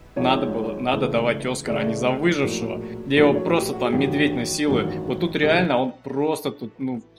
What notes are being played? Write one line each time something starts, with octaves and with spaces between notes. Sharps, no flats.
G#1 G#2 F3 G#3 C#5
C#2 C#3 E3 A3
C#2 C#3 E3 A3 D5
A#1 A2 F#3 A#3
A#1 A2 F#3 A#3 D5
C#5
G4
F#4
G#4
A1 G2 D#3 F#3 G4
A1 G2 D#3 F#3
C3 D#3 G3 G#4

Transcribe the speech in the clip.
надо было, надо давать Оскар, а не за выжившего, где его просто там медведь насилует. Вот тут реально он просто тут, ну,